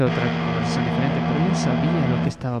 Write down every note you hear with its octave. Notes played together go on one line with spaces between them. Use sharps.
E2 A#3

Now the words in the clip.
otra conversación diferente, pero ella sabía lo que estaba